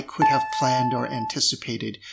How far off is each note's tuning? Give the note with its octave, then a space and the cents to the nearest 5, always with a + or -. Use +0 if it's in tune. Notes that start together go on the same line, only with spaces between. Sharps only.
A5 -20